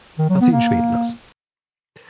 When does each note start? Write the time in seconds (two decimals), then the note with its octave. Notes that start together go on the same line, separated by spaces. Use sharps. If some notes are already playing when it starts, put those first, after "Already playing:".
0.18 D#3
0.29 F#3
0.41 B3
0.52 A#3